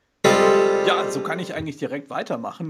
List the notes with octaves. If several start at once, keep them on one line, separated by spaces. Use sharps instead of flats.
G3 G#3 C4 F4 G4 A4